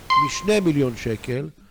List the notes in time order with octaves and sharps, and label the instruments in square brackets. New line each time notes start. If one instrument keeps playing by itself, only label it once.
[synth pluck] C6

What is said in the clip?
מ-2 מיליון שקל,